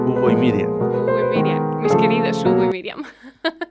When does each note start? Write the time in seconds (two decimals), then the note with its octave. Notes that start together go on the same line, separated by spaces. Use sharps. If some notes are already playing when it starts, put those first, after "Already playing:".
Already playing: B2 G#3 B3 A4
0.16 B4
0.25 A#2 F3 G#3 B3 A#4
0.53 G#4
0.80 B2 G#3 B3 A#4
0.94 B4
1.08 C5
1.22 B4
1.35 D#3 G#3 B3 A#4
1.85 G#4
1.90 C#3 F3 A3 A4
2.45 B2 F#3 A#3